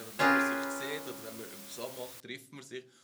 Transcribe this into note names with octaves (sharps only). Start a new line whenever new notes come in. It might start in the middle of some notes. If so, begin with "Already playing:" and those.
C#4 F4 G4 G#4 A#4 B4